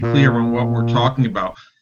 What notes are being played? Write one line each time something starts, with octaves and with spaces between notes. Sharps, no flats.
A#2